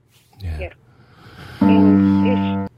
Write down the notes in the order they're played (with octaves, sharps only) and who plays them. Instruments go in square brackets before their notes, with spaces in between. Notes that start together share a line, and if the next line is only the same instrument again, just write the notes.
[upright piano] G2